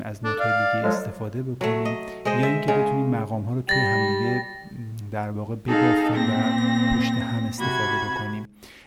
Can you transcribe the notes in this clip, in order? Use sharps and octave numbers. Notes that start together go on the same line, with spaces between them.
D4 A4
D5 F5
F3 F#3 G#3 A4
F#3 A3
D#5
G#3 C5 D#5
E5
C#3 G#3
G3 A6 A#6
C4 D#4 G#4 A4 F5
A#2 C4 A#6
C3 F#4 B5 G#6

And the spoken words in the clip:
از نوت های دیگه استفاده بکنیم یا اینکه بتونیم مقام ها رو توی همدیگه در واقع ببافیم و پشت هم استفاده بکنیم.